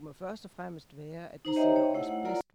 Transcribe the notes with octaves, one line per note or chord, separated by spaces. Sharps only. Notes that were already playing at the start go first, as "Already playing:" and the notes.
D#4 C5 A#5
G4 C5 C#5 D#5 E5 G5
C#5
A3 E4 F#5
F#5
F4 A#4 D5 F#5 A#5